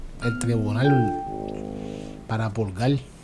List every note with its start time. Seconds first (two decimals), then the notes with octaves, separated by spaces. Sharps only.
0.22 A2 B3 F6
0.84 D4 F4 A4 G5
1.26 G#1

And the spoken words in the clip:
el tribunal para purgar.